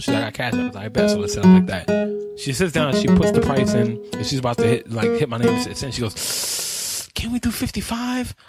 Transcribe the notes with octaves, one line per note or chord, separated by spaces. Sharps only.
C#4
B3
G#3
F#3
G#3
B3
G#3
F#3
G#3
A#3
B3
G#3
G#3
B3
A#3
A#3
A#3
B3